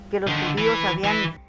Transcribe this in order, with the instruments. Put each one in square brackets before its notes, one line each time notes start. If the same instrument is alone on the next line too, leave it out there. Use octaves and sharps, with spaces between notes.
[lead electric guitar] D3 D#3
E3
E3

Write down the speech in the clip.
que los judíos habían